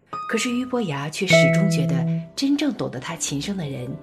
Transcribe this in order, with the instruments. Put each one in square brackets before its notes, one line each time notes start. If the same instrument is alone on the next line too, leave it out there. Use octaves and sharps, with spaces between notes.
[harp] D#6
[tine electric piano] E3 [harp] E5 C#7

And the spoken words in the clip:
可是俞伯牙却始终觉得真正懂得他琴声的人